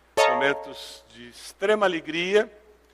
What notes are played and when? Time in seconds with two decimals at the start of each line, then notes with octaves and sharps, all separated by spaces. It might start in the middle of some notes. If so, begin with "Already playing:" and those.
0.17 A4 C#5 D#5 F5 A5 A#5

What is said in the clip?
Momentos de extrema alegria